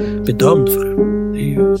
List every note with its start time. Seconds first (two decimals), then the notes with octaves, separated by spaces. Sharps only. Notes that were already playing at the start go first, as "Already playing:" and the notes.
Already playing: G#3
0.39 G3
0.98 G#3
1.57 G3